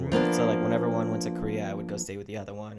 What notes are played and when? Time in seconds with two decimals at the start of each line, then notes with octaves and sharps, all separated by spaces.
0.12 F3 A#3 B3 D4